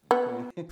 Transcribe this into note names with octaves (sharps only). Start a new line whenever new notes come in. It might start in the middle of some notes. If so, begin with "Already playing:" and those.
B3